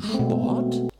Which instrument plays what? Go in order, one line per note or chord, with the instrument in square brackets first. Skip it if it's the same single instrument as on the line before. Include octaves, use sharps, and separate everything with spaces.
[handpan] G#3
A3
C4
B2